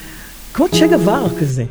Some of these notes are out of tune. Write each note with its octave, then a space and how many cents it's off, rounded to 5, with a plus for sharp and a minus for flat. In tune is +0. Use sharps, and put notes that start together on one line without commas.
F3 +0 E4 +0 G#4 +0